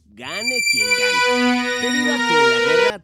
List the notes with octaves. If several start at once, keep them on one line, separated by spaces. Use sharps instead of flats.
D7
B4
B3
A#6
A#4
B4